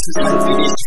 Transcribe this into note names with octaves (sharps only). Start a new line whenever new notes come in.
F3 G#3 C#4 D#4 F4
E4 F#4
F#4 G#4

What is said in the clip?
смешали две вещи,